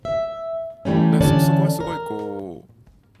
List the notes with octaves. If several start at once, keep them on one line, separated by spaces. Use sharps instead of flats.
E5
E3 G3 A3 C#4
D3 E3 C#4 D4 D5 A5
A#4